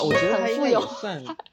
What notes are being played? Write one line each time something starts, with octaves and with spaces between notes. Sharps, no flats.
C#5 D#5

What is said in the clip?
我觉得他应该也算